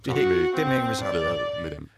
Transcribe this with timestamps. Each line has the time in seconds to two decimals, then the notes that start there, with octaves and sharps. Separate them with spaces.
0.13 F#4
0.56 C4
1.02 D5